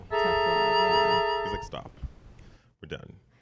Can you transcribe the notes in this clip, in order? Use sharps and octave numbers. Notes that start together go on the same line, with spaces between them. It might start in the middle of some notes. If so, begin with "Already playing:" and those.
G#4 A4 E5 A5 A#5